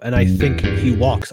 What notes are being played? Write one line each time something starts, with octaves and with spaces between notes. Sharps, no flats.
F#2
E2
E2 G2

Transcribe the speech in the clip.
And I think he walks.